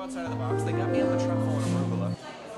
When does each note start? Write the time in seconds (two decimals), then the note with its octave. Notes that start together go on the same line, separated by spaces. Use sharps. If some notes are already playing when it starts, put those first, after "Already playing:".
Already playing: C4
0.26 A2 A#4
0.50 G4
0.61 A2
0.73 F4
0.87 C4
0.96 A2 D4
1.31 A2
1.66 F3